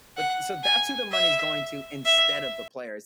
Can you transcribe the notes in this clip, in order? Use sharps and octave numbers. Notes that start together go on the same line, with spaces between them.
F#5
G#5
E5
E5